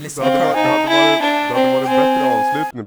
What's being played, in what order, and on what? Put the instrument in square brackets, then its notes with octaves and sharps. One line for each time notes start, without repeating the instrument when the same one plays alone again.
[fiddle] C4 [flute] F5
[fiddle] D#4 [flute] G#5
[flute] A5
A#5
[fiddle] E4 [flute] G#5
[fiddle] D4 [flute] A5
[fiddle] C4 [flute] G5
[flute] G5
[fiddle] C4 [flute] G#5